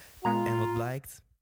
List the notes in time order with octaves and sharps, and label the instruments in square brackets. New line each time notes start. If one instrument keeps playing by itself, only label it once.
[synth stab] A#2 G#3 B3 [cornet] F4 [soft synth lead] A#5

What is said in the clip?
En wat blijkt?